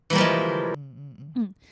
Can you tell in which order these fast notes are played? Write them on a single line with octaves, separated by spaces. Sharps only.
E3 A#3 G3 F3 G#3